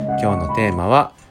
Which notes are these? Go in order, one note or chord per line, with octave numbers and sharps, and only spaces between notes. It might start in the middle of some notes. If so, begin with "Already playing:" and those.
Already playing: C#3 G#3 C#4 D#5
F#5
C#6
B5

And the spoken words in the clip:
今日のテーマは、